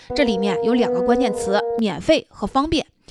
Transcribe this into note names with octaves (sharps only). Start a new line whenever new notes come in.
B3
A#3
B3
G#3
A#3